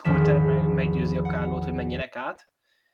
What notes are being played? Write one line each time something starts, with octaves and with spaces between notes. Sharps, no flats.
G#1 E2 D3 F3 B6 E7
F#5